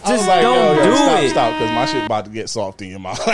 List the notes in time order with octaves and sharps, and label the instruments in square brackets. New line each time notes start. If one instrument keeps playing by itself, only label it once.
[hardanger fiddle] F#4
[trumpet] D#4 [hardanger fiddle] E4
[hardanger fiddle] D#4